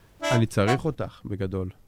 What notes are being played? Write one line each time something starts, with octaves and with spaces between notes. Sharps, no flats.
D4 E4
E4 F#4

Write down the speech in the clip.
אני צריך אותך, בגדול.